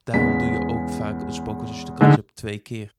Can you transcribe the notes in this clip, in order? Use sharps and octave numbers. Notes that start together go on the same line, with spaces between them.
E2 C#3 G#3 B6
D3 G#3